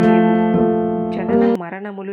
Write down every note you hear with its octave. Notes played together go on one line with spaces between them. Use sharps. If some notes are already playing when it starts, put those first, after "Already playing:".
Already playing: F3 A3
F3 A3
G3 A#3